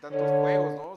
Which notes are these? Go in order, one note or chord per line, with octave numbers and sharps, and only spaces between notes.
D3 C#5